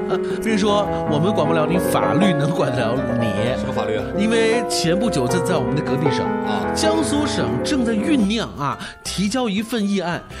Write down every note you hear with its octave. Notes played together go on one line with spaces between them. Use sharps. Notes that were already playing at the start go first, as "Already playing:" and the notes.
Already playing: F#3 G#3 G#4
F#3
F#3
F#2
E3
E3
A2
E3
B3 G#4
D3 A#4
C#5
F#3 C5
D3 C#5
F4 C#5
C#4
C#4 D#5
G#3
G#2 D5
C#5
E3 D5
G#2 C5
G#2
A#3 C5
C3
F3
D4
F4 B4
F4
C4
C4
B2 A#4
G3
B3
B3
B3 A4
G#3
G#3
E2
A3 G#4
A2
D4
F#3
C4
D3
G2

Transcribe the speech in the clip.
所以说，我们管不了你，法律能管得了你。什么法律啊？因为前不久，在在我们的隔壁省啊，江苏省正在酝酿啊，提交一份议案。